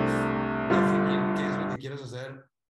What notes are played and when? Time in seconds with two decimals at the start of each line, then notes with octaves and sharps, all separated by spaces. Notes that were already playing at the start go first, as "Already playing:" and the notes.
Already playing: C2 C3 A3 D4
0.70 G1 G2 D3 G3 F4